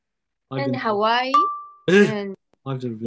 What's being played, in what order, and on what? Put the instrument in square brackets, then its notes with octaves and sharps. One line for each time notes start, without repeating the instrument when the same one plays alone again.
[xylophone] D6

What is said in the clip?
Wow. And Hawaii and I've never been.